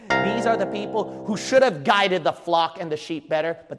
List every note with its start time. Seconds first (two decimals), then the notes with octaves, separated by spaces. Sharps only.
0.10 C2 F5 A#5